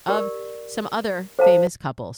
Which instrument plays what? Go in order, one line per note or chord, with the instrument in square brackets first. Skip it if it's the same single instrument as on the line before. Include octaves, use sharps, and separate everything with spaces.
[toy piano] G4 A#4 D5
A4 C5 F5 A5